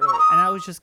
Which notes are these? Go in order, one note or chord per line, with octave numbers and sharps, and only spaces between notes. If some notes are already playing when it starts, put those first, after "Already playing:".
E6
C#6
A#5
D#6